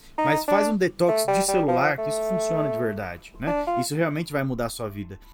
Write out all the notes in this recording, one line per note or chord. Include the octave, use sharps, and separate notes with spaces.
D#4
D4
A3
G3
G3
F3
A3
D4
F4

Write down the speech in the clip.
Mas faz um detox de celular, que isso funciona de verdade, né? Isso realmente vai mudar a sua vida.